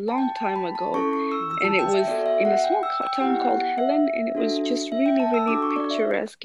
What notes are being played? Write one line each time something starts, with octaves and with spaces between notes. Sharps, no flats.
A5
G5
A5
B5
A5
C#4 E4 A4 C#6
C#6
E6
E6
A5
G5
E5
B3 F#4 A4 D5
E5
F#5
G5
E6
G5
G5
B3 E4 G4 F#5
F#5
F#5
E5
D4 F#4 A4
E5
G5
A5
E6
D4 F#4 A4 D6
C#6
D5
E5